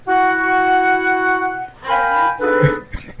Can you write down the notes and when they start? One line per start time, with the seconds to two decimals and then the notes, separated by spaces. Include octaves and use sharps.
0.08 E4 F#4 F#5
1.89 A#4 F5 G5 G#5 B5
2.40 D4 D#4 G#4 A4 B4